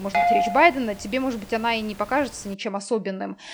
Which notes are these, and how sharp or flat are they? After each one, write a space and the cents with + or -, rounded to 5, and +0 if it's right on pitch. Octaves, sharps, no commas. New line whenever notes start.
F5 +0 G#5 +25